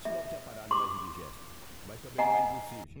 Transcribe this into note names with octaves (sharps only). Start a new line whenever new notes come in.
E5
C6 D6
D#5 F#5 G#5 A#5